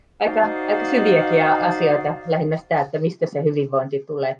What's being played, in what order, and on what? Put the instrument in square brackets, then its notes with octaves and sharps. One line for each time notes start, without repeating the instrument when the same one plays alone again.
[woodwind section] D#4 F#4 C5 D5 D#5 F5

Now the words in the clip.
aika, aika syviäkin asioita, lähinnä sitä, että mistä se hyvinvointi tulee.